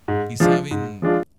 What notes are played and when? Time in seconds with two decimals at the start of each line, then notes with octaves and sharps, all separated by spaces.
0.08 G#2
0.40 F3 G#3 D4 F4
0.71 G#2
1.02 F3 G#3 D4 F4